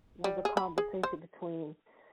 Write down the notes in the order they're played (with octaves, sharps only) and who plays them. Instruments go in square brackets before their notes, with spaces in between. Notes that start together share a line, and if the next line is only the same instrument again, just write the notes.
[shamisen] G3
G#4
B5
G#4
C5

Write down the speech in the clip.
was a conversation between